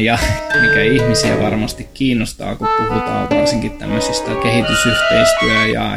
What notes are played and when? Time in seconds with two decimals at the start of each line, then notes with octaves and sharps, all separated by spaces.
0.18 D#4 E5
0.50 D3 A5 G6
0.99 B4 D#5
1.23 G2 B2 F#3
2.63 A4
2.90 B3
3.31 D4
3.85 C#4 D#4 B4
4.25 G4 C#5
4.62 D#5 F6 F#6
5.01 E5
5.39 C#6 B6